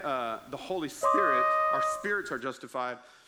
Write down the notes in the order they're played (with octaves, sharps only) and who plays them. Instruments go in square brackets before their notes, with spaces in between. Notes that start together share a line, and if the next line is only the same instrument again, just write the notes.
[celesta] C#5 C6 D6 [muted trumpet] D#5